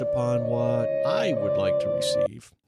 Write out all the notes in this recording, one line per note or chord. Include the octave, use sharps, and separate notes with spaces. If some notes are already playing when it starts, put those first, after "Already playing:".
Already playing: D#2 D3 F3 C5 D5
C#5 D#5
C#2 C#3 F3
C5 D5
D#2 C#3 F3 C5 D5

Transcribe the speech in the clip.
upon what I would like to receive.